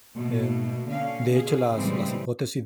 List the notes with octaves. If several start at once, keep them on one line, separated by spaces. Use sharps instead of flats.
B2 A3 A#3
D3 C#4 F5
B2 G#4
A2 C#3 E3 G3 G#3 C4